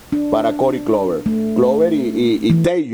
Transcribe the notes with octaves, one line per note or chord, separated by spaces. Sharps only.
D4
A3
E3